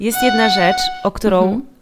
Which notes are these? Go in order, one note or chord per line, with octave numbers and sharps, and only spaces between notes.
F#5